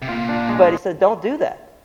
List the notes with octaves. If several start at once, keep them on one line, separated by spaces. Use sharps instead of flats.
C3
A#2 F4
D4
G#3